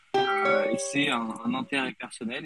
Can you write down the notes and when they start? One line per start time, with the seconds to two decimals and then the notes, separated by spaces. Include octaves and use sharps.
0.14 G4
0.45 C#5